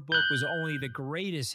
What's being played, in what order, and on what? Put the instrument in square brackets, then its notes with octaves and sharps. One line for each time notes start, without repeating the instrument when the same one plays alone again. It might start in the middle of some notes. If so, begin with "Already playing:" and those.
[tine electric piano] F#6 G6